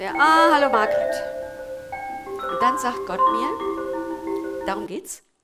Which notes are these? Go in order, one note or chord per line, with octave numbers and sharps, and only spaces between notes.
E4
G5
A4
D5
C5
C5 G5
D4 E5
D5
C5
E5
D4
C5
D4
C5
D4
D4 G5
D4
G4
C5 E6
D6
D4 C6
D4
G4
C5
C6
E4 D6
E4
G4 D6
C5
E4
E4
G4
C5
E4